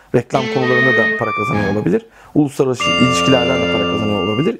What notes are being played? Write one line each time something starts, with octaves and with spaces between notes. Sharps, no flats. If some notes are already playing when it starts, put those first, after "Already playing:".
A3
D#5
D6
E2 G#2 G#5
F2 D5 F5 D6 C7 F7